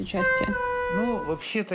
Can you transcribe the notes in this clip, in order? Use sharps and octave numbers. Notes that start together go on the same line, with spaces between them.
C5
B4